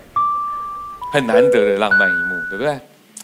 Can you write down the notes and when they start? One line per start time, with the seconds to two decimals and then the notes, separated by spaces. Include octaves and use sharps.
0.16 D6
1.02 B5
1.33 B4
1.91 F#6